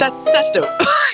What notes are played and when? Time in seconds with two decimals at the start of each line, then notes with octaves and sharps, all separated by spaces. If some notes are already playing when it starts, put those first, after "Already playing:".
Already playing: C3 E3
0.26 D#5
0.62 E5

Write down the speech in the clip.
That, that's dope.